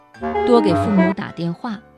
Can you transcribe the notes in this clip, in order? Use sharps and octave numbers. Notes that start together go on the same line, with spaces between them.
D#2
G#4
D#4
G2
F#3
E4